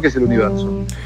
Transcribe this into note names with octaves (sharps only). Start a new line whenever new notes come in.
A#2 F#3 G3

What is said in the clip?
que es el universo.